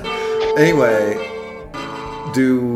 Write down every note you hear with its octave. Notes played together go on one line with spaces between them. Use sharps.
A#3 G4 A4
C4 F4
A3 C5
A2 C3